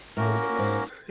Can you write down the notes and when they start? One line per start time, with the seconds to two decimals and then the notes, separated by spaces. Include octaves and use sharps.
0.17 A2 A#3 C#4 F#4 A#4
0.59 G#2